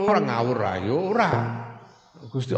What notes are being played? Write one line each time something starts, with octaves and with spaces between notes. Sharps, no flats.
G#3
A#2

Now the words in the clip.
ora ngawur ayo ora. Gusti